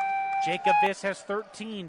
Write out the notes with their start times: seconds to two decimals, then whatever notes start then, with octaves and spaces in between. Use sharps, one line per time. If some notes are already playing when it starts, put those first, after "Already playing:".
Already playing: G5
0.64 G#5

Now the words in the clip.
Jacob Viss has 13.